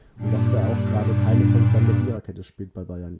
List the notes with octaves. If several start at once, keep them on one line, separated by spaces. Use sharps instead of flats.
G2 A#2 D4